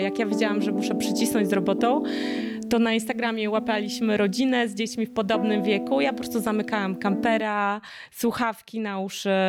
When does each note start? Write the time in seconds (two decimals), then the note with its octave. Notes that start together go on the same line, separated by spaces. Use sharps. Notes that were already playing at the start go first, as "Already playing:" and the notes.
0.01 D4 G4
0.31 A3 D4
0.60 B3 E4
0.76 B3
0.90 A3
1.05 A3 D4
1.20 D4 G4
1.34 E4 A4
1.49 A3
1.65 B3
1.79 B3 E4
1.94 D4 G4
2.09 B3 E4
2.23 B3 E4
2.38 A3
3.56 B3
5.34 B3 E4
7.06 B3
7.11 A3 D4